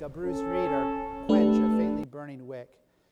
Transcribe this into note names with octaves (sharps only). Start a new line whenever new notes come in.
C#4 A4
A3 D4 G4 A4 B4